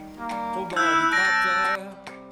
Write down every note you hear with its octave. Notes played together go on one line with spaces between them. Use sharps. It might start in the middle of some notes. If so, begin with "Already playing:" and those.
A#3
E4 E6 F#6 G6
A5 A#6 D7